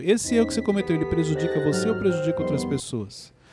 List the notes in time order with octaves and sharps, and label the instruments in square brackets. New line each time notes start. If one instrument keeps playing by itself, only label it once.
[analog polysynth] E2 B6 [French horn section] C4 C#4 D#4
[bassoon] B3 [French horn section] G4 A4
[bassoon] G#2 [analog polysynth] F#6 A6 A#6
[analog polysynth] G#1 F#3 F6
[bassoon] C4
[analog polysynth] F2 D#3 C6 [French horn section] G3 B3